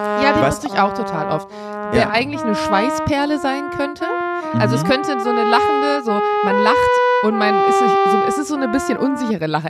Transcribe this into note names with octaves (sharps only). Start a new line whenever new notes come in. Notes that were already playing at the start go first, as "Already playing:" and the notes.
Already playing: G#3
G3
G#3
D#4
F4
F4
D#4
G4
G#4
G#4
B4
G4
F4
D4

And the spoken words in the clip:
Ja, den nutze ich auch total oft. Der Ja. eigentlich eine Schweißperle sein könnte. Also Mhm. es könnte so eine lachende, so man lacht und man ist sich so, es ist so eine bisschen unsichere Lache.